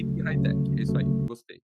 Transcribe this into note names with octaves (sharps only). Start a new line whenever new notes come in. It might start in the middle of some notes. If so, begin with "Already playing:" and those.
Already playing: D2 C#3 F#3 A3
D2 C#3 F#3 A3
D2 C#3 F#3 A3